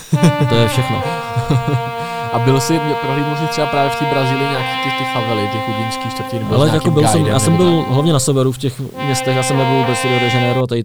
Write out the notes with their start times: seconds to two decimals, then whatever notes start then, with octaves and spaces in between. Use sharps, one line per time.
0.15 D4
0.45 D4
0.73 C4
1.03 A#3
4.55 C4
6.32 C4
8.95 C4
9.25 C4
9.54 A#3
9.84 C4